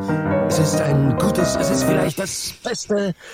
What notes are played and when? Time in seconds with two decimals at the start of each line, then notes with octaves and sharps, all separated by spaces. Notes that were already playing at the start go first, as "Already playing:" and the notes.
Already playing: G2
0.08 D#3 A#4
0.25 G2
0.31 C#5
0.41 D#3
0.52 C5
0.57 G2
0.73 D#3 D#5
0.90 D#2
1.06 D#3
1.18 D#2 C5
1.38 C2 D#5
1.55 C2
1.60 C#5
1.71 C3
1.82 D#5
1.88 D#3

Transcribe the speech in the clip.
es ist ein gutes, es ist vielleicht das beste